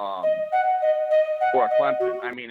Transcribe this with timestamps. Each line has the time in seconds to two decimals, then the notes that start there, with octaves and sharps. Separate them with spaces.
0.23 D#5
0.52 F#5
0.82 D#5
1.11 D#5
1.41 F#5
1.71 D#5
2.00 F#4